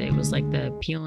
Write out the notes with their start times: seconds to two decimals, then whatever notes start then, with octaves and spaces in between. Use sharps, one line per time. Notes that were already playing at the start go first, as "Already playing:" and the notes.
Already playing: G#3
0.09 D2 D3 A3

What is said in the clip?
it was like the peel